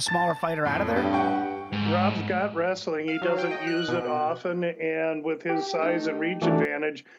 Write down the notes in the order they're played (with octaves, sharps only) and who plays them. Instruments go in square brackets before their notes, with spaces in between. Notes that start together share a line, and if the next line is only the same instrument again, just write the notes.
[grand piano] A5 A6
F2 A2
[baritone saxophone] G2
[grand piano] F#5 G5 C#6
[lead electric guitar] G#2
[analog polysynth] F5
F#3
G5
D#5
F#6
B2
[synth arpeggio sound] G4
[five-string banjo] A3 D#4
[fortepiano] E3 A3 D4 [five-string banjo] G3 A#3 F#4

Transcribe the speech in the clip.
smaller fighter out of there? Rob's got wrestling. He doesn't use it often, and with his size and reach advantage,